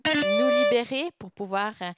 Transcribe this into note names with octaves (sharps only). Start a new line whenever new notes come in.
D#4
D4
D5